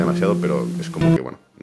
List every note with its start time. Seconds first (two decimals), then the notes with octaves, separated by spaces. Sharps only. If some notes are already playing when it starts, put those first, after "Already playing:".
Already playing: F3
0.75 E3
1.01 E3